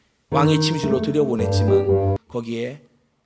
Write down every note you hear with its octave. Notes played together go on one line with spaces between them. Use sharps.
D#3
A3
G2
G4
G2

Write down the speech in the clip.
왕의 침실로 들여보냈지만 거기에